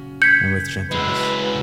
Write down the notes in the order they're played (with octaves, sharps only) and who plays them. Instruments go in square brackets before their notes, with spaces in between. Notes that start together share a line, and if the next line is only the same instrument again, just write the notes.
[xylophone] G6 [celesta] G#6 B6 C#7
[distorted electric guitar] G#3 E4 [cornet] B4